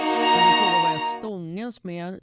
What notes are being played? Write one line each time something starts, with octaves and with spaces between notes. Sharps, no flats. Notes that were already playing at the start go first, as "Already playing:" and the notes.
Already playing: A#3 D#4 F#4
A#5